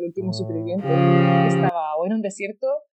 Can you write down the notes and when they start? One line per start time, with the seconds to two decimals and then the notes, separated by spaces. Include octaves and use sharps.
0.18 A2
0.83 C#3 F3 G4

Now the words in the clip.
último superviviente, que estaba o en un desierto